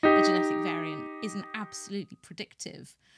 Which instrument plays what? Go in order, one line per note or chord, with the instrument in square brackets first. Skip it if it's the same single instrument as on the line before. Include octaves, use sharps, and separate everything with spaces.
[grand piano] D#4 G4